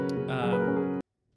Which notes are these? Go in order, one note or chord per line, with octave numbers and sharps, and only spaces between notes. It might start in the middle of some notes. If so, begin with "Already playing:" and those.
Already playing: C#3 F#3 C#4 A#4 B4
C#3
F#3 G#4
B4
A#4
C#4
G#4